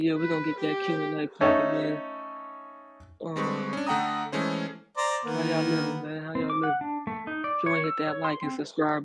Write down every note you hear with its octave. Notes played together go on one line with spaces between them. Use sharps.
B4
G4
A3 C#4 D#4 A4
G3 G#3 C4 B4 C#6
C#4 D4
D3 A3 F#5 G5 A#5 D#6
E3 G#3 A3 C#4 C5
C5 D5 A#5
D#3 A#3 B3
C4
D6
F#5
D4
A3
D#4
D5
C#5
E6
C#5
C6
C4